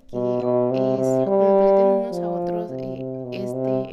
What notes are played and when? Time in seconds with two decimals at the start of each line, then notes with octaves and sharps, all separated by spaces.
0.13 B2
0.42 B2
0.71 C3
0.98 C3
1.26 G3
2.12 F3
2.69 C3
2.97 C3
3.25 B2
3.53 C3